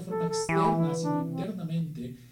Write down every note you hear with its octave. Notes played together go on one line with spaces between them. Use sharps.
A4
A4
E3 G4
E4
D4
C4